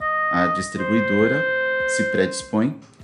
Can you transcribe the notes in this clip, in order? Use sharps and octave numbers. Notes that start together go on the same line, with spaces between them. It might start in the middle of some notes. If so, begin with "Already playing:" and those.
D#5
C5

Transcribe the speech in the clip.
a distribuidora se predispõe